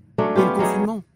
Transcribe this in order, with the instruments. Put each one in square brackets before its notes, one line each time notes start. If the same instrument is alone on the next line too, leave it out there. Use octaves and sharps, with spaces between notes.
[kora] F#3 A3 C#4 D4
B3 C#4 F4 G4
F#3 C#4 D#4 G#4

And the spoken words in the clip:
et le confinement?